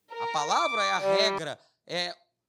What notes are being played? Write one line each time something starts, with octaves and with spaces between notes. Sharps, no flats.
A#4
D6
G3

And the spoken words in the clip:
A palavra é a regra, é